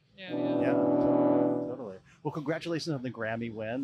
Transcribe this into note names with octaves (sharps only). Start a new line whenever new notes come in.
B2 E3 C#4 D4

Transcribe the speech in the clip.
Yeah, yeah. Yeah, totally, totally. Well, congratulations on the Grammy win.